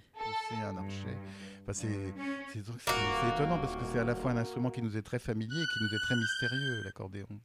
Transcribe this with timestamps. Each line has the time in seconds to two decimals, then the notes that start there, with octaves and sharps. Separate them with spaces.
0.18 A4
0.75 G2
1.77 G2
2.18 C#4
2.87 D#1 A#3 F#4
5.48 F#6
6.16 G6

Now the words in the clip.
c'est un archet. Enfin, c'est étonnant parce que c'est à la fois un instrument qui nous est très familier et qui nous est très mystérieux, l'accordéon.